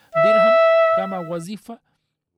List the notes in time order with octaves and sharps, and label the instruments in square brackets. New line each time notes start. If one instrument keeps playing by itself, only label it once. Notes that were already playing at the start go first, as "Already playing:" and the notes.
[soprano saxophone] E5